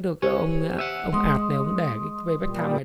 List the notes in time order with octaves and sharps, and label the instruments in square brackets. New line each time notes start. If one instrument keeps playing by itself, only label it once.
[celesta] G4 C5 [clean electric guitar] C#5 G#5
[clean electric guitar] E5 F#5 [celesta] D#7
[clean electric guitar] G#3 [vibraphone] C6 D#6
[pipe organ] A#2 G3